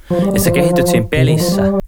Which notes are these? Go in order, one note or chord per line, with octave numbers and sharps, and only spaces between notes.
F3
G3
G3
F3
C3
D#3
F3
G3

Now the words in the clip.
Että sä kehityt siinä pelissä